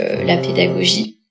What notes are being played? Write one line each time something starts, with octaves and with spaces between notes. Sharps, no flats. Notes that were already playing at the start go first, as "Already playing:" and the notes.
F#2 C3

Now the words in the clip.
la pédagogie.